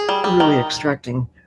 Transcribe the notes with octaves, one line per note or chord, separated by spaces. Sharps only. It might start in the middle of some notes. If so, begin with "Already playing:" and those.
Already playing: G#4
G3
G3
D#3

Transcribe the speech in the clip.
we're really extracting